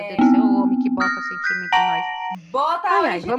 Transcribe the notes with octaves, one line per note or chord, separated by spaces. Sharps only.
B3 C4
D#6 F6 A#6
F#6 G6 B6
F#5 A5 A#5 A#6 D7 F#7